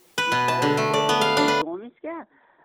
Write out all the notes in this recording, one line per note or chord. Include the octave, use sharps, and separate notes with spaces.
B4
B2
A5
D3
A3
D5
B3
F5
D4
B4